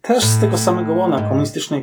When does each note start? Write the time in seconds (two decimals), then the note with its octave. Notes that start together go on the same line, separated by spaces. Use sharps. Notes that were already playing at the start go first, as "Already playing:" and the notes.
0.22 A2
1.17 G#2